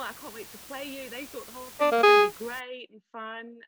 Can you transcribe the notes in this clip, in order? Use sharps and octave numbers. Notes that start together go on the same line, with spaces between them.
D4
A#3
G#4